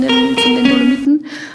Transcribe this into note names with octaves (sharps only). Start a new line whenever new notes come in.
A#4
A#4
C#4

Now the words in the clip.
dem, von den Dolomiten.